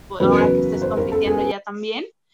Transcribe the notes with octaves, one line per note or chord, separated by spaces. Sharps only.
E2 C#3 F#3 B3 B4
A#4
B4
C5
A#4
A4
G#4